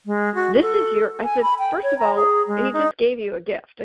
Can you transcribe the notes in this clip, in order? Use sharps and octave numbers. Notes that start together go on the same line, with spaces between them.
G#3
F#4
A4
G#5
B5
G5
C#5
A#5
G#4
G#3
D#4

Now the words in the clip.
this is your, I said, first of all, he just gave you a gift, a